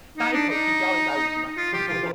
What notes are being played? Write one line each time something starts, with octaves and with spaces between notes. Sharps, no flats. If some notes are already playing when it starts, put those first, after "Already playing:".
D#4
D4
D#4
F4
G4
F4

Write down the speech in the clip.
他一口气交了一百五十张，